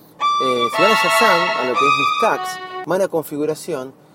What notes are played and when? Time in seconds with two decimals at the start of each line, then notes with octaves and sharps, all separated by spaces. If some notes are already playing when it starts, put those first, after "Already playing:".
0.20 D6
0.75 E5 A5 A#5 C#6 E6 F6
1.74 D6 D#6
2.33 F#4